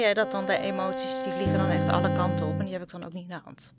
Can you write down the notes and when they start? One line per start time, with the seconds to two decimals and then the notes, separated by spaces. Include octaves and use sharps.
0.21 C4
1.46 G2 D#3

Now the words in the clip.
Hè? Dat dan de emoties, die vliegen dan echt alle kanten op. En die heb ik dan ook niet in de hand.